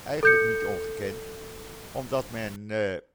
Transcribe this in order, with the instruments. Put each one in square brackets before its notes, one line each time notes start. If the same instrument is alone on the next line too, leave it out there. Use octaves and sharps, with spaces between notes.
[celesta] A4 G6 C#7